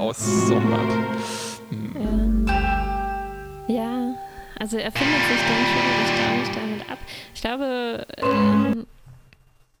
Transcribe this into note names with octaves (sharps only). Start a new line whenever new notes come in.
A2 C3 G#3 F4 F#4
A3 A#4 C5
G1 G3 A3
D2 G4 E6
A#2 G3
G#2 G#3 C#4 D#4 B4 C6 E7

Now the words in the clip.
aussondert. Hm. Ja. ja, also er findet sich dann schon erstaunlich damit ab. Ich glaube, ähm,